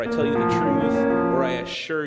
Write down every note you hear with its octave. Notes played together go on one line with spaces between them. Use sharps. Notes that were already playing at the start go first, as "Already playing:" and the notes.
A#3
A2
F3
A2
C#4
A#3
C#4
F3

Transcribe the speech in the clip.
I tell you the truth, or I assure